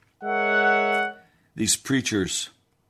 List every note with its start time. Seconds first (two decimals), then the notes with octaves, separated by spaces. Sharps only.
0.24 G#3 A#4 C#5 E5 F#5